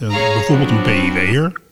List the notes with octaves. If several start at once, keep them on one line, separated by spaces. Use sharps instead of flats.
G#4 C#5 F5 A#5
F3 F#3 B3 C4 D4 F#4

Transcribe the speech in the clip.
bijvoorbeeld een PIW'er.